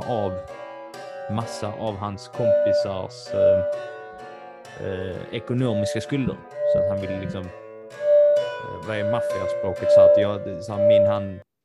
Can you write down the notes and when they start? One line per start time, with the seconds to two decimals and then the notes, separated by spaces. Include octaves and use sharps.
0.01 F#3 G4
0.48 A#3 C#4 E4
0.94 F#3 G4
1.40 A#3 C#4 E4
1.87 B2
2.33 G3 B3 D4
2.79 B2
3.26 G3 B3 D4
3.72 A2 F#4
4.18 F3 A#3 C#4
4.65 A2 A4
5.12 F3 A#3 C#4
5.58 D3 A4
6.04 F3 G#3 B3
6.51 D3
6.97 F3 G#3 B3
7.44 A2
7.90 E3 A3 D4
8.36 A2 B4
8.83 E3 A3 D4
9.29 A#2 C5
9.76 G3 C4 E4
10.22 A#2
10.68 G3 C4 E4
11.15 F3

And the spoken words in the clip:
av massa av hans kompisars eh, eh, ekonomiska skulder. Så att han vill liksom, eh, vad är maffiaspråket, så att jag, så här, min hand